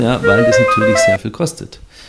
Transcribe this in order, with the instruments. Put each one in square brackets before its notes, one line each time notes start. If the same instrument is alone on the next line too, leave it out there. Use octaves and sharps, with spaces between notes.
[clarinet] A#4
D#5
C5
D#6
C5
E5